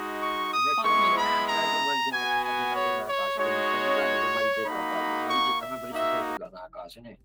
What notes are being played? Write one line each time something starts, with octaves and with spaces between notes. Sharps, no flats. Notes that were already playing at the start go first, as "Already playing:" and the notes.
Already playing: G#3 D#4 F#4
C#6
D#6
G#3 B3 E4 C#6
B5
A#5
B3 F#4 G#5
G#5
C#5
C#5
G#3 D#4 F#4 C#5
A#3 D#4 F#4 B5
C#6
E5
A#3 D#4 F#4 E5